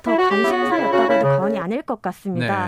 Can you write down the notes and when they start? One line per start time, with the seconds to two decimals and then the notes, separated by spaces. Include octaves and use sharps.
0.07 E4
0.18 F#4
0.29 C#3 G4
0.43 B3 E4
0.50 F#4
0.61 C#3
0.71 E4
0.77 C#3
0.92 C#3 F#4
1.08 C#3 E4
1.24 C#3
1.40 C#3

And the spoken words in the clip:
더 관심사였다고 해도 과언이 아닐 것 같습니다.